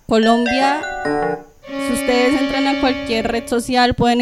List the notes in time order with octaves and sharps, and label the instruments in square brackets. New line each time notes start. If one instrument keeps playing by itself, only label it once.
[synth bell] E5
D5 F#5 C7
[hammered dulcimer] F#4 G4 F5
[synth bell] F#6
[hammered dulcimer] D3 [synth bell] A#6
[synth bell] F3
[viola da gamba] C#4 C#5 D5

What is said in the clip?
Colombia, si ustedes entran a cualquier red social pueden